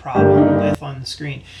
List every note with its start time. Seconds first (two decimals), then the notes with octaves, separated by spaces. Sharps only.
0.15 G2 D3 G3 A#3 G4
0.38 D#4